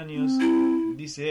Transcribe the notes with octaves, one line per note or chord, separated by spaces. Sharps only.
C4
E4